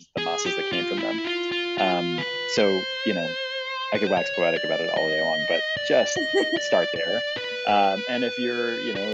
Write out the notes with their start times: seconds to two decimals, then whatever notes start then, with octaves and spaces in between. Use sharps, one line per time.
0.18 G#4
0.46 G4
0.72 F4
0.98 E4
1.24 F4
1.52 F4
1.78 F4
2.18 B4
2.58 C5
3.95 B4
4.07 C5
4.17 C#5
4.57 D5
4.97 D#5
5.77 D5
6.16 D#5
6.57 D5
6.96 D5
7.37 B4
8.96 B4